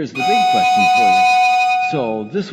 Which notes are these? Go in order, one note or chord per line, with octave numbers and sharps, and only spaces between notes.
F#5 D#6